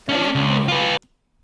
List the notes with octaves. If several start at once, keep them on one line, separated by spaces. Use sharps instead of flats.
C#4 D4
C#2
F4 B4